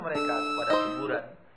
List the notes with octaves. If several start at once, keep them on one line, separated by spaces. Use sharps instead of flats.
D4 A4 E6
D#4 C5 D#5